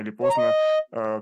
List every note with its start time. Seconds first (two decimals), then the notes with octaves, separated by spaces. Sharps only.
0.23 C#5
0.31 A#5
0.38 D#5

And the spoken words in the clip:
или поздно э,